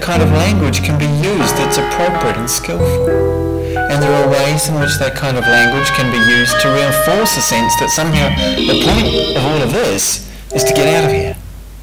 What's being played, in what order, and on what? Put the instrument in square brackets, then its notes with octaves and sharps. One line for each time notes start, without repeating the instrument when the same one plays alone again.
[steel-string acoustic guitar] F#2 A#3
[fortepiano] A#1 [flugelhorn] G#4
[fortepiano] E3
[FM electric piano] F2 C3 B4
[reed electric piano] E4 G4
[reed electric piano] F#5 [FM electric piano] F#6
[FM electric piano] A4 C5 G#5
[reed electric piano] F#2 [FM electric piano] F#6 G6
[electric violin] G5
C#5
G#6
D#5
D#5
A#5
A#5
[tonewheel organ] D2 F#3 G3
C4 C5 D#5
A#3 B3 D#4 F4 G#4
G#1 D2 C3 A3 A#3 E4
E4 G4 A#4 D#5
[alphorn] G4 [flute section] D#5 E5